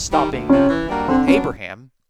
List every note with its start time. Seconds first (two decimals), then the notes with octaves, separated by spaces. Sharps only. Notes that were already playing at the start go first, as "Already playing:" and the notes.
0.10 D#3 G3
0.30 D2
0.49 C3 F3 C#4
0.69 E3
0.89 G3 A#3 D4 F#4
1.08 D3 C4
1.28 F#3 B3 C#4 D4